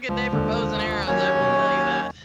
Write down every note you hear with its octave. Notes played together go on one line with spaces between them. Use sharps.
C#2 F3
D#1 C#2 D3
D#2 F#3 A#3 C#4 C#5 G#6